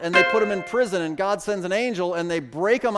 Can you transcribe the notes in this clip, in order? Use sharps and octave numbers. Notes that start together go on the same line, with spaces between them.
F4 C5